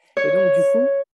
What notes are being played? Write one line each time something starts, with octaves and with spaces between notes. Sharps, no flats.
C#5